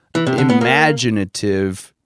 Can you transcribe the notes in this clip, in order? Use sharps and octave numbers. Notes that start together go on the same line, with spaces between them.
E3
C3
D3
B3
A#3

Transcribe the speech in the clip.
imaginative